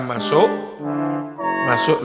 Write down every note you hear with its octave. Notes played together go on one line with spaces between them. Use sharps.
G#3 D4 G4
D3 E3 F3
F#1 E4 C#5 A#5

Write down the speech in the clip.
masuk masuk